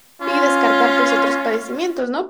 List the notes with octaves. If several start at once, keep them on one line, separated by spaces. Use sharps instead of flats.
C#4 F4